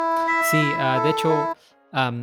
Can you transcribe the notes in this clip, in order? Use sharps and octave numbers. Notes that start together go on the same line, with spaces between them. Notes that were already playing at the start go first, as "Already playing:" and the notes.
Already playing: E4
E5
E4
A4
E4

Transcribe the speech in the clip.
Sí, ah, de hecho,